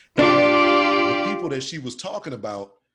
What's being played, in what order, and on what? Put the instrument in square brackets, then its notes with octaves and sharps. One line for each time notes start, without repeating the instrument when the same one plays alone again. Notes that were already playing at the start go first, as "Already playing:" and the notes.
[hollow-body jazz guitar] D4 [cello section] F4 G4 D5